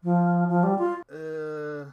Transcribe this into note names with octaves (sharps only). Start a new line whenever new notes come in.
F3
F3
G3
F4